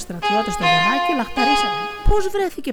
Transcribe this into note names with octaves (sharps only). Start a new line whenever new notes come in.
G#4
F4
G#4